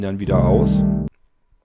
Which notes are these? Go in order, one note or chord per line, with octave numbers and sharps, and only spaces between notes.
C2 C3 D#3 G3 A3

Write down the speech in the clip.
dann wieder aus.